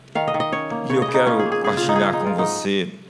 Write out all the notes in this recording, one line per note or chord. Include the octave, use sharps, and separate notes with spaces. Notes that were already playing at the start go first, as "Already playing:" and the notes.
D#3 F5
D#5
D#3
D#5
C#4 C#5
A#3
C#3 C#5
D#5
C#3
D#4
C#4 F4
G#4
A#3
G#4
C#3 G#4
F4
C#3
D#4
G#4
D#4 F4
D#4
G#3
F4
G#2 D#4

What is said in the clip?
e eu quero partilhar com você.